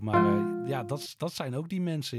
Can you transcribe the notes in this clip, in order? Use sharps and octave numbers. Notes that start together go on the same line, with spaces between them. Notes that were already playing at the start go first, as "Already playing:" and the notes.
F3 G#3 F4